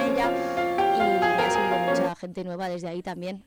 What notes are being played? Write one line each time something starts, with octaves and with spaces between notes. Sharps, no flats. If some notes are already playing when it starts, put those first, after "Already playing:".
Already playing: F1 D#2 C#3 A#3 C4 C#4 C5 C#5
F4 F5
F4 F5
G4 G5
F4 F5
G#4 G#5
A#4 A#5
G#4 G#5
F4 F5
F3 A#3 C#4 C#5